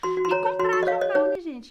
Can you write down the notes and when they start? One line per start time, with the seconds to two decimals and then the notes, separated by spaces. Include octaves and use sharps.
0.03 F#4 C6
0.17 F#4
0.25 C6
0.31 C#5 A#5
0.46 C#5
0.59 F#4 C6
0.73 F#4 C#6
0.83 D#5
0.87 C#5 F5
1.01 C#5 D#5
1.15 D#4 C#5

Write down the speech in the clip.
E comprar jornal, né, gente?